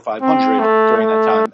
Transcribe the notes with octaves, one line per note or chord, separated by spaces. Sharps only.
C4
A3
A3